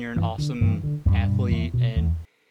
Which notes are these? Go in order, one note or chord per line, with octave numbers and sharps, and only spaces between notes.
G2 E3
D3
G2 E3
D3
E2 G2 G3
B2
E2
B2
E2